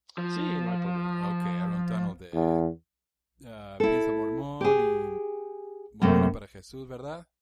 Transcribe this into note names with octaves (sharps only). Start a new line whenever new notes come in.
F3
E2
E4 A4
G4 G#4
F#2 C3 A3 A#3